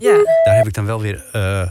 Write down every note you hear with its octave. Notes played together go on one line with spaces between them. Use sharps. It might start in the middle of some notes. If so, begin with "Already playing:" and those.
G#4
E5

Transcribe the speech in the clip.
Ja. Daar heb ik dan wel weer